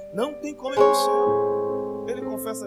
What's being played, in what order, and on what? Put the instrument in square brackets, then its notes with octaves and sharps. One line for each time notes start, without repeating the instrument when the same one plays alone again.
[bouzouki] G#3 C4 C#5